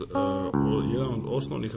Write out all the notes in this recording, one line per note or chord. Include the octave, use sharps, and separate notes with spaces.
C#4
C#2